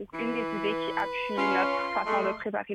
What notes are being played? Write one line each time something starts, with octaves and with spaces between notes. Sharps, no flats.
E3 B4
C#4 F4 C6
G#3 A3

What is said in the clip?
ou une des idées qui appuie notre façon de préparer